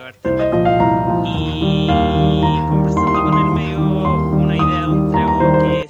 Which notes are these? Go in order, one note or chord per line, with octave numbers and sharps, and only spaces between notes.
C2 C5
D#5
A#2 F3 D#5
F5
C2 A#5
A#2 F3
D#2
D#3 G3
D#2 F5
D#3 G3
D#2 A#5
D#3 G3
D#2 C6
C6
D#6
D#3 G3
C6
D#2
D#3 G3
D#2 C6
D#3 G3
D#2 D#6
D#3 G3
D#2 A#5
A#5
D#3 G3 C5
C5
C5